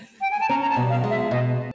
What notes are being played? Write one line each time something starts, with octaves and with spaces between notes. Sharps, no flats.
G5
G#5
A5
C#4 A#5
A#5
A5
B2
F5
G#3
E5
B2 D#5